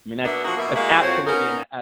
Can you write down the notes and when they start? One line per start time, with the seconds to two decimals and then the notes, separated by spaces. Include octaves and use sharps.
0.25 B2 A#3 B3 D4 E5
0.44 F3 A#3 D#4 F#4
0.58 B2 A#3 E5
0.75 G#3 A#3 E4 F#4 G4 F5
1.02 F2 C4 F#4 C5 C#5
1.27 B3 C#4 D#4 A#4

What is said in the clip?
I mean, that's that's absolutely a,